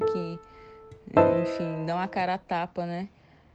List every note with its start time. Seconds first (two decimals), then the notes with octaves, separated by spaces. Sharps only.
0.01 A4
1.17 E4 B4 C5 D#5 A5 E6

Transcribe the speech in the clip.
Que, enfim, dão a cara a tapa, né?